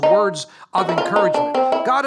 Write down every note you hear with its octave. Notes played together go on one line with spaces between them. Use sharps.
D#4
F#4
E4
F4
D#4
D4
C4
E4